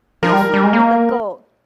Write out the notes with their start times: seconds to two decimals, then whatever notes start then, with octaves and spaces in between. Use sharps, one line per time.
0.23 F3 A#4
0.33 G3
0.54 G3
0.64 G#3
0.73 A#3